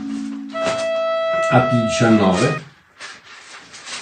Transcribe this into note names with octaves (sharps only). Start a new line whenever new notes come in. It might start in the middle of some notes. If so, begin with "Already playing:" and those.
Already playing: A3 C#4
E5
D#5